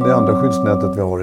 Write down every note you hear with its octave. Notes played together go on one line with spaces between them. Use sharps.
F#3 C4 C#5 D6